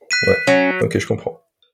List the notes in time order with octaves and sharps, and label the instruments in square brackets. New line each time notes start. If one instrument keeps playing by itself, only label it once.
[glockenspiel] F#6 B6 D#7
[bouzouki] F#3 [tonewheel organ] C#4